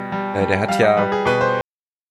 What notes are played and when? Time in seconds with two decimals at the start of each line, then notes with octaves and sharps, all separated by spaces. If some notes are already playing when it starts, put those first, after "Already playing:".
Already playing: B2 G3
0.12 G3
0.41 G3
0.68 G3 F5
0.83 D#5
0.97 G3 B4
1.12 G#4
1.25 B2 B4
1.41 C5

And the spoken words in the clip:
äh, der hat ja